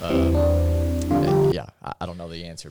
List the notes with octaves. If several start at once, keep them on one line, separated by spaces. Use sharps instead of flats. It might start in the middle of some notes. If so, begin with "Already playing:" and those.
E2 E3 G3 C4
D4
F2 D3 G3 F4
G4